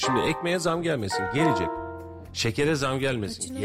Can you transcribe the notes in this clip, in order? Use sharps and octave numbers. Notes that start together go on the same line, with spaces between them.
G4 C5 D#5 G5 A5 A#5
A#4 F#5 A#5
E4 F4 A#4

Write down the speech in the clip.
Şimdi ekmeğe zam gelmesin, gelecek. Şekere zam gelmesin, Kaçınılmaz.